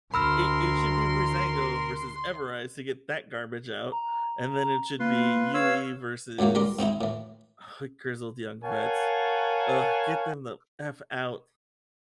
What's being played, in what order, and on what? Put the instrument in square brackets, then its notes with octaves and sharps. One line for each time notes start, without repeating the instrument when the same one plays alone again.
[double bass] D2 [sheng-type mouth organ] A#4 [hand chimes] B5 E6 F6 [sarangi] C6
[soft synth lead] A#5
[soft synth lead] A#3 [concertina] F4 B4 C6
[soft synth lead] B4 [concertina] C#5 F5 E6
[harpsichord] C#2 A2 E3 F#3 A#3
C#2 G3 A#4 C6 D6
G#2 C4 D#4 E4
A2 E3
[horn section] A#4 C#5 F5 F#5 G#5 A5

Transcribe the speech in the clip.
it, it should be Breezango versus Ever-Rise to get that garbage out. And then it should be UE versus oh, Grizzled Young Vets. Uh get them the F out.